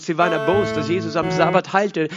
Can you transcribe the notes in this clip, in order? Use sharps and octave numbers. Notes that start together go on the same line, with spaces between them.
A3
A2
E3 F#3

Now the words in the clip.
sie waren erbost, dass Jesus am Sabbat heilte.